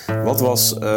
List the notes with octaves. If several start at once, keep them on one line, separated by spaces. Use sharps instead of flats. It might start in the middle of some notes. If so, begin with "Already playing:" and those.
A2